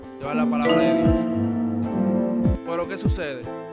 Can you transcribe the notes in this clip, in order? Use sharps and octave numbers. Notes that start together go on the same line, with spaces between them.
A#3
F3 D#4 E4 B4
G#2
F3 G3